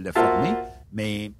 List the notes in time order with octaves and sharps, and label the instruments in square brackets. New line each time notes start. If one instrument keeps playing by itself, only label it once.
[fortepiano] A#3 F4 F#4 C5 E5 A5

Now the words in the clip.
le, former, mais